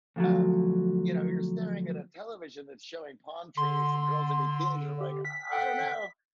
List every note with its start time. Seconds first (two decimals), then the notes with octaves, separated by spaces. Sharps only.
0.16 D2 F3 F#3
3.57 D3 C6
5.00 G4
5.25 B6
5.51 A4 F#5 G5